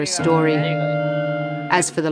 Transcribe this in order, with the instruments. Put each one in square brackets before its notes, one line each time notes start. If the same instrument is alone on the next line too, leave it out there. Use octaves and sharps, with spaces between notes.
[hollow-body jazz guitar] D3 B3 D#4 [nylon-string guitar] D#3 [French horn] D5 [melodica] F5